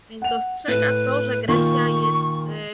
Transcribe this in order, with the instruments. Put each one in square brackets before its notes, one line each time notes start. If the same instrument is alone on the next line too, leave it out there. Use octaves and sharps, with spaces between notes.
[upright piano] F#5 F7
[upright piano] A2 [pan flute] B4
[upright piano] A#2 D#3 F4 [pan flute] C#6